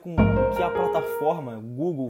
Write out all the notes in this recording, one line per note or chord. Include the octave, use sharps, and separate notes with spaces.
A#1 G#2 G#3 A#4
C5
A#4
G#4
A#4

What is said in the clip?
com o que a plataforma, Google,